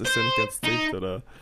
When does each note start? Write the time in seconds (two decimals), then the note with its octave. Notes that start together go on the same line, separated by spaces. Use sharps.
0.05 C5
0.64 D#4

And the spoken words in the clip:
Ist ja nicht ganz dicht oder